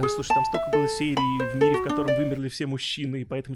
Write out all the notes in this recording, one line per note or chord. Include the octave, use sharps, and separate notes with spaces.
G#4
A5
E5
A4
B5
C5
A4
F#4
D4
D5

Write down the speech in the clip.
Ой, слушай, там столько было серий в мире, в котором вымерли все мужчины, и поэтому